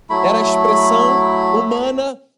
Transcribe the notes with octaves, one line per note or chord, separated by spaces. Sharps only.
F#3 A3 E4 B5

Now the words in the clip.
era a expressão humana